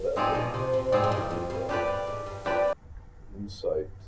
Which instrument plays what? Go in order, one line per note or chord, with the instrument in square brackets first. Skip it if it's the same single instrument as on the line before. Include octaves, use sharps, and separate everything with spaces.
[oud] G#2 [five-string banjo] F3 C4 D#4 G#4 D5
[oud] B2
C3
C3
[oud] G#2 [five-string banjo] F3 C4 D#4 G#4 D5
[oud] G#2
G2
F2
G2
[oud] F2 [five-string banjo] D4 G4 B4 D5
[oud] G2
G#2
G2
[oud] F2 [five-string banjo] D4 G4 B4 D5